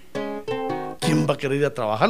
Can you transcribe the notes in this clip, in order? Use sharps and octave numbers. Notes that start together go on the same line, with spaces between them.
G#3 C#4
C4 A4
D#3 D#4 F#4
D#2 C#3 B3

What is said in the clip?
¿Quién va a querer ir a trabajar?